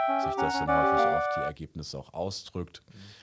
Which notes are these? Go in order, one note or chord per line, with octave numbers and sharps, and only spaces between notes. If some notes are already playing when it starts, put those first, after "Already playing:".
Already playing: E5 G5
C#4
G4
C#4 F#5 A#5
C#4
C#4 D5 F#5
G4
A#3